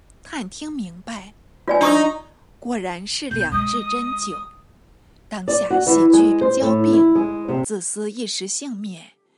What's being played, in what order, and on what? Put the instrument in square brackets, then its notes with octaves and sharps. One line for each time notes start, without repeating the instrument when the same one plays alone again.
[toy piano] F4 D5 G#5
[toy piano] D4 C#6 D#6 [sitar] D#4
[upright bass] B1 [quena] G6
[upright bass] G#3 [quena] D#6
[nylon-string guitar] D5
F#4
E3
G#3
C5
A2
E4
G#3
C3